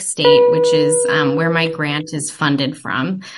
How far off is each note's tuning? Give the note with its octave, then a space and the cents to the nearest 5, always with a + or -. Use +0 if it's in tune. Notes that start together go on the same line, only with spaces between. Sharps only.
B4 -25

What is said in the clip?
State, which is um, where my grant is funded from.